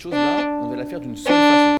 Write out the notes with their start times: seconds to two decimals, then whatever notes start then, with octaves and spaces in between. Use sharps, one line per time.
0.12 D4
1.27 D4